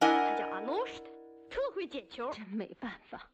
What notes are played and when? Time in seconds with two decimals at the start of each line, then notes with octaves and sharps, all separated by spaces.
0.01 D4 E4 A#4 D#5 F#5 G#5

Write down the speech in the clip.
它叫阿诺什特，特会捡球。真没办法。